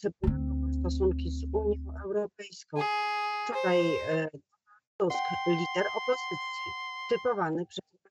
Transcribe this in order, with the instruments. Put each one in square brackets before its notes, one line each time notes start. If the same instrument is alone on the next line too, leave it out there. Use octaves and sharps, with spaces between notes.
[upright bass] D2 C4
[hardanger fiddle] G#4
C5
[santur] F#5 G5 [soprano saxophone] C6